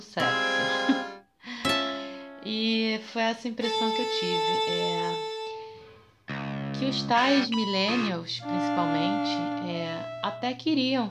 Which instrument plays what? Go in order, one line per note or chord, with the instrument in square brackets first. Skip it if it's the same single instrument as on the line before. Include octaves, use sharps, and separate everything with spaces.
[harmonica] G3 G#3 F4 [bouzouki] C4 [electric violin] G#6
[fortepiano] C#4 F4 [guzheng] E5 A5
[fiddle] A4 A5
[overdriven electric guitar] C#2
G3 B3
B5
F4 G#4
[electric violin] D4 F5
E5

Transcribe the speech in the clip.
sexo. e foi essa impressão que eu tive. É, que os tais millennials, principalmente, é, até queriam